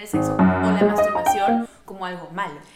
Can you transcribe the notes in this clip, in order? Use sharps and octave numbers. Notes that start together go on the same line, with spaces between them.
G#1
F#2
G#3
D#5
A#5
G5
A#3